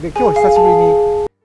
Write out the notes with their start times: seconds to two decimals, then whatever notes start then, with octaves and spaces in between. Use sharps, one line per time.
0.16 G#4 G#5
0.36 F5
0.56 G#4 A5